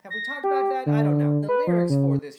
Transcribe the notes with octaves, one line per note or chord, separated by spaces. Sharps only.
A#6
G4
D3
B4
F3
C#3